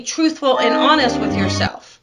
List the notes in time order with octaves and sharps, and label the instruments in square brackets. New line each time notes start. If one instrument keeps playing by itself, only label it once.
[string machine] C4 D#4 [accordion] D#5 A5
[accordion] D#2 [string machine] D4
[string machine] G2 D#5 C#6